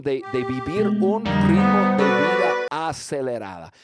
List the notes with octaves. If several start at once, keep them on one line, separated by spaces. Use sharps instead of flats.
G4
B2 G#3 A3
F2 D3 G3 A#3 D#4
B3 C5
F#4 A4 B4 D5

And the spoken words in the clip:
de, de vivir un ritmo de vida acelerada.